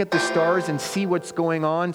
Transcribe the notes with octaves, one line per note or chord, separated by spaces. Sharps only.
E3 A3 F4 G4 C5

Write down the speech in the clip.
at the stars and see what's going on